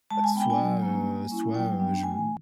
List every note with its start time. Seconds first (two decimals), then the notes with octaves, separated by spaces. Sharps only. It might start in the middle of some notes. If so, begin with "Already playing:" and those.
0.11 G#3 A5
0.24 G#5
0.35 B3 D4 G5
0.50 G#5
0.60 F#3
0.82 A#3 C#4
1.07 G3
1.31 A#3 C#4 E4
1.55 F#3 G5
1.80 B3 D4
2.03 A3 G#5